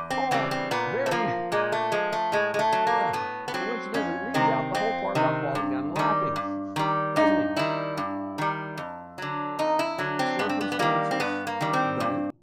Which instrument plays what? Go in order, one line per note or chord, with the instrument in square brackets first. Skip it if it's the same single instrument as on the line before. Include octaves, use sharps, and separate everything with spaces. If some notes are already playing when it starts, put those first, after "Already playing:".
Already playing: [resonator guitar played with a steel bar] E2
C4
C#3 E3 G3 C4
C4
A#2 B3
A3
F3 A#3
A#2 G#3
A3
F3 G#3
A3
A2 G#3
G#3
A3
F#3
A#3
A2 B3
B3
F#3 C4
F2 C#4
C3 D#3 C4
F2 C4
C3 D#3
G2
D#3 G3
G2
D#3 G3
G2 D#4
D#3 G3 E4
G2
D#3 G3
F2
D3 F#3
F2 D#4
E4
D3 F#3
C4
G2 B3
C4
B3
B3
D#3 G3 A#3
C4
G2 B3
A#3
D#3 G3
C4
G2